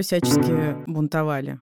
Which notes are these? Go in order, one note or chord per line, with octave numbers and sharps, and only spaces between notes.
B2
D3
B2